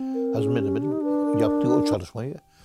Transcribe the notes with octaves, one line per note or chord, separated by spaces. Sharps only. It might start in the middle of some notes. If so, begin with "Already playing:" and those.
Already playing: C4
A#4
C#4 G#4
G4
D4 G4
D#4
D4 B4
A#4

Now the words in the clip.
hazmedemedim. Yaptığı o çalışmayı